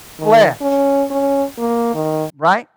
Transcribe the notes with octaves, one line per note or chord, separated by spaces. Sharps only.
D#3
C#4
C#4
A#3
D#3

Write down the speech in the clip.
Flesh. Right?